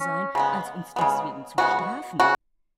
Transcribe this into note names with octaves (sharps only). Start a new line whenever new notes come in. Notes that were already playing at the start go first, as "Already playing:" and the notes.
Already playing: C#4
C#3 G#3 B3
C#3 G#3 B3
C#3 G#3 B3 F#4
C#3 F#4